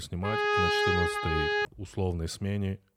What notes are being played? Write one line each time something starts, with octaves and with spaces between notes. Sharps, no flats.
G#4
G#4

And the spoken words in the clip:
снимать, и на 14-й условной смене